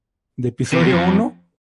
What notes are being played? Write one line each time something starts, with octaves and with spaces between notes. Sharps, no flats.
C3
E2
C3
F2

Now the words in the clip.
de episodio 1.